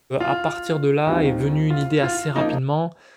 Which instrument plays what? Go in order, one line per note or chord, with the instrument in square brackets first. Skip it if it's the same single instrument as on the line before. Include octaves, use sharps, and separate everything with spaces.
[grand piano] F4
[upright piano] D#2 D#3 G3 C4 F4
[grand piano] F4
F4
[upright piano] F3 A#3 F4 [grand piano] D#4